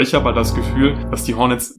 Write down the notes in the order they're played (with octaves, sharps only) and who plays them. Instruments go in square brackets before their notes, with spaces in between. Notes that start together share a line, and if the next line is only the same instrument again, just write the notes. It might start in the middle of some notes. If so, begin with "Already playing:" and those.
[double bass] A#1 F#2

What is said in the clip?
ich habe halt das Gefühl, dass die Hornets